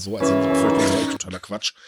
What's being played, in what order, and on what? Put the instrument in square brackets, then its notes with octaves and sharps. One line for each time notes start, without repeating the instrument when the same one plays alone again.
[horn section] F#2 C#3 E3 [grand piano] C#4
[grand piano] C#4
D#4